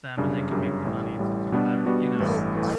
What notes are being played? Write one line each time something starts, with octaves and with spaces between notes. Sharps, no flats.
G1 F#2 C#3 G3 D4
G1 F#2 C#3 G3 D4
A1 A2 G3
A1 A2 G3
B2 G3 B3 D4 F#4
B2 G3 B3 D4 F#4
A1 G2 E3 A3
E3 A3